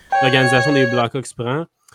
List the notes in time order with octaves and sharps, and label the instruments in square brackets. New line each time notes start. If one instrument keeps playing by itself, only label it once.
[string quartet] C#5 [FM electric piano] G5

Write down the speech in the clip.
l'organisation des Blackhawks prend.